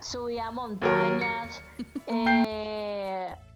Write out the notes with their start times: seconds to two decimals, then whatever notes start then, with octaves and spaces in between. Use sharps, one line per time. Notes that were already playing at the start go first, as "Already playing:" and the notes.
0.82 D#2 F#3 A#4
1.21 C#7
2.10 A#3
2.26 G5 G6 C7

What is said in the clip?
subí a montañas, eh,